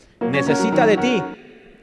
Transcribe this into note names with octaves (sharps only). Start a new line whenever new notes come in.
F#3 A#3
C#4
A#3 C#4 F#4 A#4
F#3
D#3 F#3
C#4 F#4 A#4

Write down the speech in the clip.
Necesita de ti,